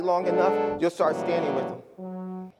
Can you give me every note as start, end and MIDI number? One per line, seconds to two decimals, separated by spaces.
0.21 0.77 47
0.21 0.77 54
0.21 0.77 56
0.21 0.77 62
0.21 0.77 69
1.02 1.74 45
1.02 1.74 49
1.02 1.74 52
1.02 1.74 54
1.02 1.74 55
1.02 1.74 58
1.99 2.46 54